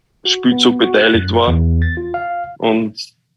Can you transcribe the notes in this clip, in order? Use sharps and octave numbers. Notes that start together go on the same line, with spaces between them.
F#4
B3
F#4
F#6
F#2
E2
A6
F4
F5